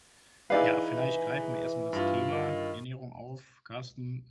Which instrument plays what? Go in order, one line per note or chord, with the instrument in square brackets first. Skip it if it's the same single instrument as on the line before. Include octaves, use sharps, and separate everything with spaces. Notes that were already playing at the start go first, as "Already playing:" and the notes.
[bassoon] E3 [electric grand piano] D#4 G#4 B4 [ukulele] E4 D5 F5
[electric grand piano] G2 F4
[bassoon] D#3